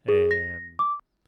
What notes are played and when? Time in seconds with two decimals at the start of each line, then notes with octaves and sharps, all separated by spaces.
0.08 G#4
0.31 A#6
0.79 D6